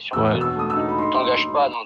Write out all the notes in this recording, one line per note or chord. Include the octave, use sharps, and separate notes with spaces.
E2 E6
B2
E6
A3 D#6
E6
D#4
B5
D#4 C6
D#4 C6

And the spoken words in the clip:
sûr Ouais. que tu t'engages pas dans